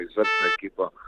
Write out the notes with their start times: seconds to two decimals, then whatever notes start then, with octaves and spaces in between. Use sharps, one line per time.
0.23 A4